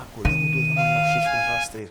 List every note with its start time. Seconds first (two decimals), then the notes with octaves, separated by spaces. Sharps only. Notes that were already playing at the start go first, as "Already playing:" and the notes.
0.25 D#3 D#7
0.77 F5
1.26 G#5